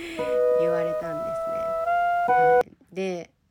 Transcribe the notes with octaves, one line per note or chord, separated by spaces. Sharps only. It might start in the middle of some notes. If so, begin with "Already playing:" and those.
B4 D#5
E5
F5
B4 F#5